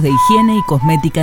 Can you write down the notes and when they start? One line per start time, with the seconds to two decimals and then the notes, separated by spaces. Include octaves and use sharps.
0.09 B5
0.81 A5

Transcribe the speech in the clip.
de higiene y cosmética